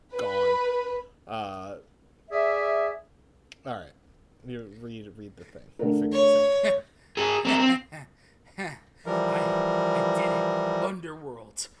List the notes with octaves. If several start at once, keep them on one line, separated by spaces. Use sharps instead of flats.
B4
G#4 D5 E5
D3 A3 A#4
C#5
G#4 A#4
C4 A#4
C4
E3 F3 G3 A#4